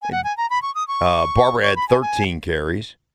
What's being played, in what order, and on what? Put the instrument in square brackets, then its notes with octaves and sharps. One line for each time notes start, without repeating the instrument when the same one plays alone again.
[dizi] G#5
F#5
G#5
A#5
B5
C#6
D#6
C#6
C#6
B5
G#5
G#5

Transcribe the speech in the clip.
Uh, Barber had 13 carries.